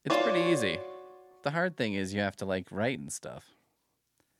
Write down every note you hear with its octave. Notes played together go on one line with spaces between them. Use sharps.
F4 F#4 C#5 D5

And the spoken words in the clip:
It's pretty easy. The hard thing is you have to like write and stuff.